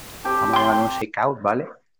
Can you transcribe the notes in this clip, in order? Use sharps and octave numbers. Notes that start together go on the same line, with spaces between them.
C4 G4 A5
G5 C6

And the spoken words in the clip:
vamos a llamarlo un shakeout, ¿vale?